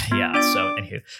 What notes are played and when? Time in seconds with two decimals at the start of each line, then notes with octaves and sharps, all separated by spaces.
0.11 B3 F4
0.34 D4 D5 D6 A6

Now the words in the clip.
Yeah. So, anywho.